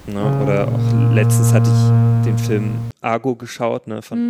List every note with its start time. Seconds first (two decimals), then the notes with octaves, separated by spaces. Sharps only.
0.20 C#3
0.58 A#2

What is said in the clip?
Ne? Oder auch letztens hatte ich den Film Argo geschaut, ne, von mhm.